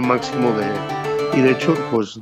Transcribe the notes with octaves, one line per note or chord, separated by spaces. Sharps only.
D3 A#3
D3 C4
D3
C4
A3
D3 C4
A3 E4
D3 G4
A3 A4
D3 D5
A3 E5
D3 D5
D3 C5
D3 A4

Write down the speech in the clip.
máximo de... Y de hecho, pues